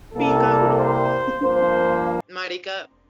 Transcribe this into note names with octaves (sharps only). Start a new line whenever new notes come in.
C2 C3 G3 A#3 A4
C5
G2 F3 A#3 C5